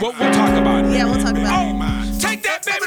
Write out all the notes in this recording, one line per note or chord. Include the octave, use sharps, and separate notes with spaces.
F#3 G#3 C#4 F#4 G4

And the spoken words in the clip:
we'll, we'll talk about it. Yeah, we'll talk about it. Oh, take that, baby.